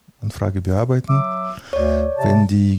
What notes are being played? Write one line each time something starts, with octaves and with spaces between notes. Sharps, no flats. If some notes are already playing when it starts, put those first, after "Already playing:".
F#3 E5 D6
D2 C#5 D5
C3 A5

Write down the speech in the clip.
Anfrage bearbeiten. Wenn die